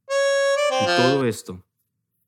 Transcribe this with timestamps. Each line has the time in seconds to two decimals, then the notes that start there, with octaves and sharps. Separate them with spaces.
0.10 C#5
0.57 D5
0.71 C4
0.86 F3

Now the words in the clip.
Y todo esto